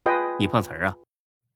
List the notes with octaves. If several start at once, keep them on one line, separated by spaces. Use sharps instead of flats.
F4 G#4 B4 D#5 G5